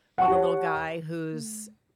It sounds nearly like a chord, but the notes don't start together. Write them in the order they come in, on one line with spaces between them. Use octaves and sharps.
F#5 C#6 A5 G4 C#5